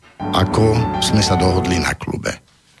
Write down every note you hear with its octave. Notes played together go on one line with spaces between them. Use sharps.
G1 G2 F#3 A3 G5
E1 E2 D3 A3
A1 G2 F#3 A5
G5
B1 B2 F#3 A3 G5
A5
F#5
E2 B2 F#3 A3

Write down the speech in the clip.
ako sme sa dohodli na klube.